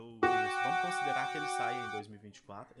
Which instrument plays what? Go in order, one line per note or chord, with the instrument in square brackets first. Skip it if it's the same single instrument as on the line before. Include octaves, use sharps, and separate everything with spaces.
[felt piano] F#4 [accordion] F#5 G5 D6